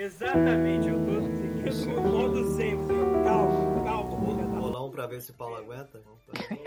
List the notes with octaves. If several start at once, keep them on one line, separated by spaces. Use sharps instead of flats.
F#4
E2 E3 E4
D#3 A3
E2
D#3 A3
F#4
D#2 G3 G4
D#3 G3
D#2 G4
F#4
E4
F#3 F#4
D#3 G3
B1
A2 G3